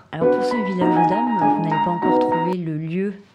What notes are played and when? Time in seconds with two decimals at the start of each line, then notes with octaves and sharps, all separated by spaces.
0.21 B3 D4 F#4 B4
0.51 B5
0.81 A#3 D#4 F#4 A#5
0.97 G#5
1.12 A#5
1.27 A#5
1.41 G#3 D4 F4 G#5
1.72 A#5
2.02 B3 D#4 F#4 A#5
2.32 A#5